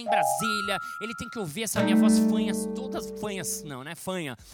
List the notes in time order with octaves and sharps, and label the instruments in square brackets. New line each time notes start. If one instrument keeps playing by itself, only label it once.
[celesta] D#5 F5 G5 G#5
E6 F6
[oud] G3 A3 D#4